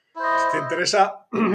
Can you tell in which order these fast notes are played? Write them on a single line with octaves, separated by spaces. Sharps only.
E4 C5 D#5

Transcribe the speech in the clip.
si te interesa